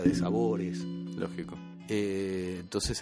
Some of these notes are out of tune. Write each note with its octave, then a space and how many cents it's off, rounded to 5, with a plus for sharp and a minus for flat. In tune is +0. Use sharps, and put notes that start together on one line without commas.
F3 +0 C#4 +0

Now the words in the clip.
de sabores. Lógico. Eh, entonces